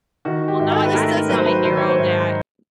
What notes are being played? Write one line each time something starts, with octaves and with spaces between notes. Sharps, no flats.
D#3 F#4
G4
G#2
A4
B4
A3 A#4
F#3 B4
C5
B4
D#3 C5
C#5
C5
G#2